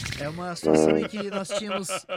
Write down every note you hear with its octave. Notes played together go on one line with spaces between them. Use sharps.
D#2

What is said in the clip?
É uma situação em que nós tínhamos.